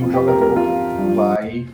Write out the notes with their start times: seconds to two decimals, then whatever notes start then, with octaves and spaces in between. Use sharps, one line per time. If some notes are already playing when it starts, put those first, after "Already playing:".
Already playing: F2 F3 F4
0.14 G4
0.28 A#4
0.41 A#4
0.56 F4
0.98 G2 F3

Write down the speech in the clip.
o jogador vai